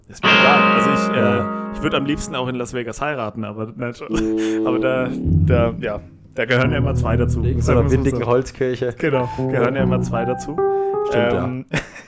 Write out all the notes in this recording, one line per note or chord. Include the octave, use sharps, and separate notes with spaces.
F#3 G#3 B3 C#4 A#4 C5
A2
D1
G1 F2 D#3
C2
D#1 B2
A5
C3
B1
G5
G4
G#4
F5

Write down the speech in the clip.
ist mir egal. Also ich, Ja, äh, ja. ich würde am liebsten auch in Las Vegas heiraten, aber, aber da, da, ja, da gehören ja immer zwei dazu. Wegen so einer windigen so. Holzkirche. Genau, gehören ja immer zwei dazu. Stimmt, Ähm,